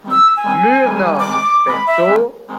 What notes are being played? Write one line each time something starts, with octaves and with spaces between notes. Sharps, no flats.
E6
G#5
D6
B5
E5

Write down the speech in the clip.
Murnos sperto,